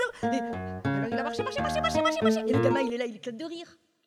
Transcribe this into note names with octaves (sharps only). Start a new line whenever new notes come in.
A#3
F#2
C#3
A#3
G#4
D#2
D#4
A3
A#2
A#4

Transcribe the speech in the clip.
et alors il a marché, marché, marché, marché, marché, marché. Et le gamin, il est là, il éclate de rire.